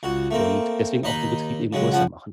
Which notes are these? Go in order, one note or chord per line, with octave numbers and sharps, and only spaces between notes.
C#2 F#4
A3 A#3 C4
D#2 D#4 D#5 B5
C#3 F#3 G#3
C#3 F3 F#4 F#5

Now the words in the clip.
Und deswegen auch den Betrieb eben größer machen,